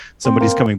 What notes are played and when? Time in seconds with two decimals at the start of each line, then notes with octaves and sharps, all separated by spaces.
0.25 C4
0.40 A#3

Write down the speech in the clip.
somebody's coming